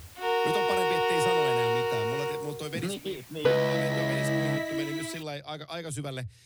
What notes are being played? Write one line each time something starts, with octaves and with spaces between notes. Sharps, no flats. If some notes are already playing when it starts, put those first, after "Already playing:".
F#4 A#4
C#2 E4 B4 D#5 B6